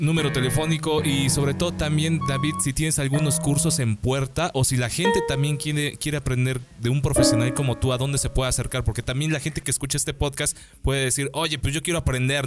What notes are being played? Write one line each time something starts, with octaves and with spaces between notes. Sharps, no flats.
A2 D#3
F#2 E3
C#6
E3 D#5
A#4
C#4 D#4 D5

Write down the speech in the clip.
número telefónico y sobre todo también, David, si tienes algunos cursos en puerta o si la gente también quiere, quiere aprender de un profesional como tú, ¿a dónde se puede acercar? Porque también la gente que escucha este podcast puede decir, oye, pues yo quiero aprender,